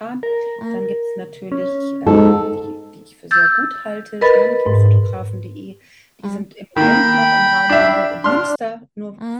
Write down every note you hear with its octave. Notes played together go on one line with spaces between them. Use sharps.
A#4
C#4
G#2 A4
E6 G6 A6
A#4 B4 D#5 B5 A6
G#2
D#3 A#3 G5 B5
D4 E5
D4 C6 F6